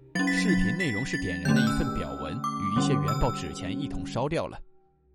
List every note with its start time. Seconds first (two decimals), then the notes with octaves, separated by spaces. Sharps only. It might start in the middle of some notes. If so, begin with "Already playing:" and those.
0.15 F#3 C#4 A6
0.27 B6
0.37 B6
0.49 A6
0.80 B6
1.13 A6
1.45 D3 A3 C#4 G6
1.56 F#6
1.67 E6
2.44 D6
2.76 D3 G3 C#4
3.08 E6